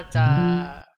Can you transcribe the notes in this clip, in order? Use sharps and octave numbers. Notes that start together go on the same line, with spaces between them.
A#2
C#3
F3